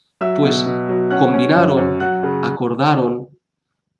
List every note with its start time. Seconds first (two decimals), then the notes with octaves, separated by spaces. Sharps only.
0.21 F#3 E5 E6
0.44 B2
0.66 B2
0.89 F#3
1.10 C#4 F#5 F#6
1.34 C#4
1.55 F#2
1.77 F#2
2.00 F#3 F#5 F#6
2.23 C#3